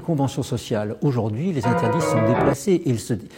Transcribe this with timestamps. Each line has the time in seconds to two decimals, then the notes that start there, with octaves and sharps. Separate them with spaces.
1.63 F3 B4 F5 A#5
1.83 B4
2.00 D#3 C#5
2.17 E4
2.34 C2 E3 G3 G#3 F#4 A5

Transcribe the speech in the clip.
conventions sociales. Aujourd'hui, les interdits sont déplacés et ils se,